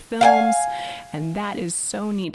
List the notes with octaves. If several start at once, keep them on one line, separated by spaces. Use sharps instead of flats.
F5 G5 G#5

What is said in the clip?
films, and that is so neat